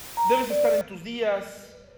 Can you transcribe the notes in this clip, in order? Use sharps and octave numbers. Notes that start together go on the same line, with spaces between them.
A#5
D5